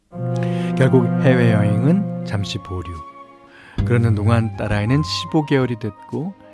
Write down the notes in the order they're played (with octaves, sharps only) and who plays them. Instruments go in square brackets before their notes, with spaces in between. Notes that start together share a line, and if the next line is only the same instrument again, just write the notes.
[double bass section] B2 F3
[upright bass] G2
F2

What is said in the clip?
결국 해외여행은 잠시 보류. 그러는 동안 딸아이는 15개월이 됐고,